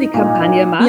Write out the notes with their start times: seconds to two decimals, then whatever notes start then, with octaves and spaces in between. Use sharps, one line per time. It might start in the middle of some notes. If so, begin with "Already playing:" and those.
Already playing: D#4
0.14 A#2
0.41 D#4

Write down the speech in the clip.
die Kampagne macht.